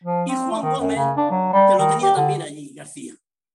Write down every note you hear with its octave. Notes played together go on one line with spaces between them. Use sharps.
F3
C4
A3
D#3
F#2
C#3
D4
F#3
G3
D#3
G4
D3